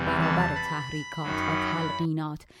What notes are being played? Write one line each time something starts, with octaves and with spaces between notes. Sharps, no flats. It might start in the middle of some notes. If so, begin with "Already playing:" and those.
Already playing: E2 C3 E3 G3
A5
B5
F#2 D#3 F#3